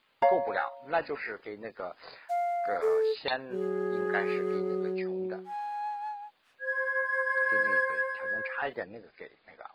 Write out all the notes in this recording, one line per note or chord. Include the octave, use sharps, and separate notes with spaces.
C#5 F5 A#5
F5
A4
F#3 G#4
G#5
C5 G#6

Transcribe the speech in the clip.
够不了，那就是给那个个先应该是给那个穷的，给那个条件差一点那个给那个。